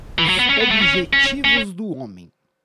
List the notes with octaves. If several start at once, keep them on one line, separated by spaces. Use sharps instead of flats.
E3
F#3
B3
C#4
B3
A3
C#4
C#4
C#4